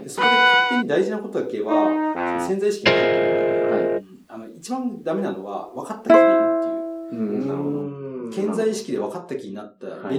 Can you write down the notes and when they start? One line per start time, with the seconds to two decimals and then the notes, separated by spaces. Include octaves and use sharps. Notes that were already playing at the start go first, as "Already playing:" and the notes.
0.18 B4 F#5
1.68 D#4
2.14 F2
2.86 F4 G#4 A#4 C5 D#5 E5
6.10 E4 C5